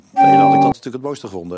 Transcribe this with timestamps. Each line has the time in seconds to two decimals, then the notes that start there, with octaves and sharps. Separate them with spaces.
0.17 D3 G3 A#3 C#4 G5